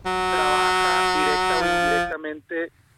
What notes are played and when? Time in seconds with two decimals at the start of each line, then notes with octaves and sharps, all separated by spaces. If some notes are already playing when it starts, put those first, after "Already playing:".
0.06 F#3
1.61 F3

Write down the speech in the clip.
trabaja directa o indirectamente